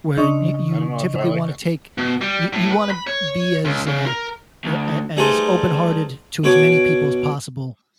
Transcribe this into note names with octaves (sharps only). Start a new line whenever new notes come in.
C#3 D4 D#5 C#6
B2
G3
A2
B4
B5
C#5
C#2
C#3
A#4
D2
G3 A3 D#4 G#4 B4 C5
B2 B4 C#5 C#6 D6